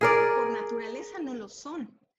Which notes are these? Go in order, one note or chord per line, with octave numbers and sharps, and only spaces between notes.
G#4 A#4 D5